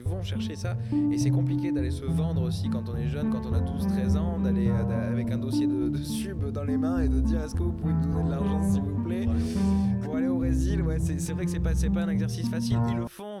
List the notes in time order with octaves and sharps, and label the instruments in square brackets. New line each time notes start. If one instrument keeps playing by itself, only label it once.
[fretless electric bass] G2
A3
A#2
D4
C3
D4
E2
E3
G2
A3
D2
A3
F2
G3
E2
G3
A#2
A#3
A2
D4
D2
A3
G2
C4
C2
A3
E2
E3
E2
G3
G2
A#3
E2
G3
A#2
C4
C2
E3
F2
F3
C2
G3
A#2
A#3
A#2